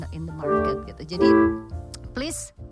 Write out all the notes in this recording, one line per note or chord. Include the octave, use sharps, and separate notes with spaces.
D3 A3 G4
A2 A3 E4 G4